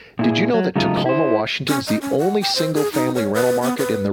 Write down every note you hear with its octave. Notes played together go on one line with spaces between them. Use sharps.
A#2 E4 G#4
F#3
C#3 F#3 G#3 A3 D#4 F4
E4 C5
C#4
D#5
C#4
F#5
G5
C5
G#4
D#4
C#5
B4
B3
B4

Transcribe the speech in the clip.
did you know that Tacoma, Washington is the only single family rental market in the